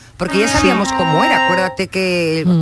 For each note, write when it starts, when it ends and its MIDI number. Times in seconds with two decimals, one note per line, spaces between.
0.29 0.78 61
0.29 0.78 63
0.84 1.73 60
0.84 1.73 82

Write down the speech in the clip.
Porque ya sabíamos Sí. cómo era. Acuérdate que Mm.